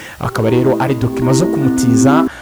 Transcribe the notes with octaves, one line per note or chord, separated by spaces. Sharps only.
G4
E4
A3
C4
G4
E4
A3
C4
G4
E4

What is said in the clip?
Akaba rero ari dokima zo kumutiza